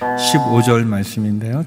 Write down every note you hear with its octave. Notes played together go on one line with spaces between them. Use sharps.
B2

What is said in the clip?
15절 말씀인데요.